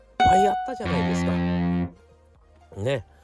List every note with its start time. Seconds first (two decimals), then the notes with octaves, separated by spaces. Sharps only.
0.20 F#5
0.85 F2